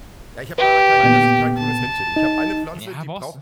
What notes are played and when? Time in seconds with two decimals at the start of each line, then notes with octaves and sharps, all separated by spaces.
0.58 G4 B4
1.03 A#2 B3
1.58 A5
2.16 D#4